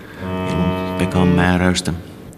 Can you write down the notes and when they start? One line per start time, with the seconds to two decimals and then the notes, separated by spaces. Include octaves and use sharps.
0.19 F#2
1.13 D3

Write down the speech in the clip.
ilman Pekan määräystä